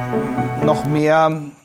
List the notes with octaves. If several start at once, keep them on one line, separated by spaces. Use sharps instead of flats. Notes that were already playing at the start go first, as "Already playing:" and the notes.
Already playing: B2 F#5
A3
B2 F#5
A3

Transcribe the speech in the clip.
ähm, noch mehr,